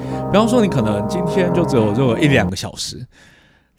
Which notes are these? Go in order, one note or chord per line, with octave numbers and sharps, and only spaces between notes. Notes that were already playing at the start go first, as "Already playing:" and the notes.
Already playing: C2 C3 D#3 G#3
D#3
G#3
C3
C2
D#3
G#3
C3
C2
D#3
A#3
F2
F1